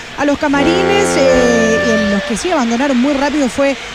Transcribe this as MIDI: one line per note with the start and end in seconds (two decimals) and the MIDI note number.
0.47 2.14 41
1.23 2.30 74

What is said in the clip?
a los camarines. y en los que sí abandonaron muy rápido fue